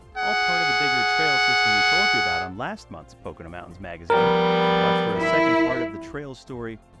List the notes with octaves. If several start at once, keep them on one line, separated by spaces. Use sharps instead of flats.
G#4 F#5
F3 G3 B3 A#4
E4